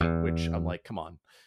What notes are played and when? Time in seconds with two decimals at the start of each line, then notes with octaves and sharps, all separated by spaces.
0.01 E2